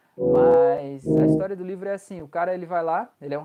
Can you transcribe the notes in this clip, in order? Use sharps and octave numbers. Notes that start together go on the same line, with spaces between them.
E2 C#3 F#3 B4
D2 C3 D#3